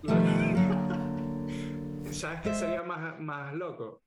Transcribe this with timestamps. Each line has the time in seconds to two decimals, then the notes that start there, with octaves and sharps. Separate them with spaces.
0.08 B2 D3 D#3 F3 G3 A3
0.55 D3 F#3 A#3
2.45 G#3 C5 E5